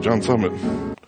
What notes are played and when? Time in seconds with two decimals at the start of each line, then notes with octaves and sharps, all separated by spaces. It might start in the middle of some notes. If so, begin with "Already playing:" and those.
Already playing: F#2 C#3 G#3 B3 F#4
0.25 G#4
0.44 G#4
0.63 C#2 B2 A3 C#4 A4